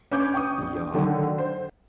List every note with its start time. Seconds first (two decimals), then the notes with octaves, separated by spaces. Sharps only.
0.11 C#4 B4 D6 G6
0.34 G5 C#6 D#6
0.58 A#1
0.94 D3 D#3 F#3 A3
1.38 C5